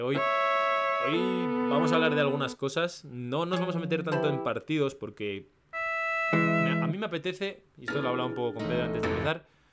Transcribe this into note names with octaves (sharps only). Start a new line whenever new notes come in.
C#5 E5
B3 A4
F3 G#4 C#5
E4 G4 B4 C5 A5 B5
E5
E3 G#3
D#2 E3 D4 G#4 F6 A6
A1 G#3 A3 D#4 A#4
A1 F2 G#2 C3 E3 A3 A6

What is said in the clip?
Hoy, hoy vamos a hablar de algunas cosas. No nos vamos a meter tanto en partidos porque me- a mí me apetece, y esto lo he hablado un poco con Pedro antes de empezar,